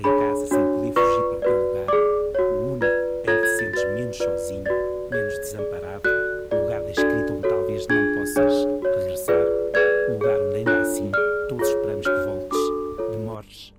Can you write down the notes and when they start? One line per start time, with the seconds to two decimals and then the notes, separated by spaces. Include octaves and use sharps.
0.04 D4 G#4 C#5 B5
0.51 D4 F#4 C#5
0.96 F4 B4 D5 C#6
1.42 F#4 B4 D5
1.88 G#4 D5 D6
2.35 F#4 C#5
2.81 F4 B4 D5 G#6
3.27 F4 A4 C#5 G#6
3.43 G#6
3.59 A6
3.73 F#4 B4 D5 A6
4.20 F4 B4 D5
4.66 F#4 B4 D5 A6
5.12 G#4 C#5 G#6
5.58 G#4 D5
6.04 F#4 A4 D5 F#6
6.51 F4 G#4 D5
6.97 D4 F#4 A4 D5 G#6
7.43 F#4 A4 C#5
7.90 D4 F4 G#4 G#6
8.36 D4 G#4 C#5
8.82 F#4 C#5
9.28 F4 G#4 B4 D5
9.74 G#4 B4 D5 G#6
10.21 G#4 C#5
10.66 D4 F4 A4 C#5 F#6
11.13 G#4 D5 F6
11.59 F4 G#4 C#5
12.05 D4 F#4 C#5 F6
12.51 D4 F#4 A4 D6
12.98 F4 A4 C#5